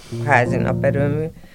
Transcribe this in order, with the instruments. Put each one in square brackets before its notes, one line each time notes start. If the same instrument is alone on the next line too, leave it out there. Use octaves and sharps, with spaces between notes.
[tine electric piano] A#2
D2 A#2 F3